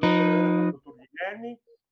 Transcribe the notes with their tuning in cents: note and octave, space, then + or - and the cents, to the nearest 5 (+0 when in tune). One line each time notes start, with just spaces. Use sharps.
F3 +30 D#4 -10 B4 +0